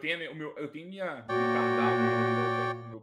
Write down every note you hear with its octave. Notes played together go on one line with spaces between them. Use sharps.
A#2 F#4 C#5 D5 G5